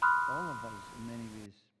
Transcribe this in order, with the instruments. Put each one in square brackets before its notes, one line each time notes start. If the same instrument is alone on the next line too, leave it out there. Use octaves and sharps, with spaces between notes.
[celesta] B5 C6 D#6 F6 F#6